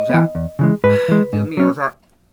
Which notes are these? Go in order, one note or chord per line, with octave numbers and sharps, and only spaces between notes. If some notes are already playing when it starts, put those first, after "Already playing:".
Already playing: D#5
E3 B3
E2
C#3 E3 G#3
G#2 B4
E3 G#3
G#2
F#3 C#4